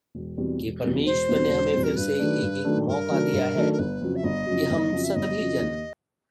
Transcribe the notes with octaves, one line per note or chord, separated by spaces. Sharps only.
E1
E2 B2 G3 C4
E1
E2 B2 G3 C4
E1 C5
E2 B2 G3 C4
E1
E2 B2 G3 C4
A#4
G2 B4
D#3 F#3 A3 D4
G2
D#3 F#3 A3 D4
G2 A#4
D#3 F#3 A3 D4
G2
D#3 F#3 A3 D4
A#4
G1 B4
F2 C#3 F#3
E5
G1 D#5
F2 C#3 F#3
G1
F2 C#3 F#3
E5
G1 D#5
F2 C#3 F#3
D#2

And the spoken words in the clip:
कि परमेश्वर ने हमें फिर से एक मौका दिया है कि हम सभी जन